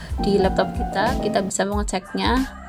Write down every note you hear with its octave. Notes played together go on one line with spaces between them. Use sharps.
C#3 F3 A#3 G5
F#5
F5
F#5
D#5
C#3 E3 A3 C4 E5
D#5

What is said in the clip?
Di laptop kita kita bisa mengeceknya.